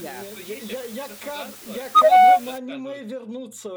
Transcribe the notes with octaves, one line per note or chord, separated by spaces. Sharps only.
D#6
D#5
F#5